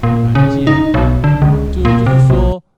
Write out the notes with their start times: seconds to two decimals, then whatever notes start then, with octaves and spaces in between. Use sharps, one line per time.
0.03 A#2
0.35 C#3
0.67 D#4
0.94 B1
1.24 D3
1.42 C#2
1.85 A#2
2.06 C3
2.30 A#1